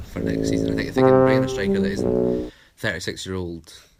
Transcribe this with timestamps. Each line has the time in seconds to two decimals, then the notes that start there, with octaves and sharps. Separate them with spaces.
0.17 A1
0.97 C3
1.64 G3
1.98 B1